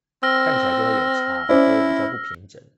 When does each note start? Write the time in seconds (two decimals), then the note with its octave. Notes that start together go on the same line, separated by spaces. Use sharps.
0.23 C4 E6 F6 A#6
1.49 C#4 E4 C5 D5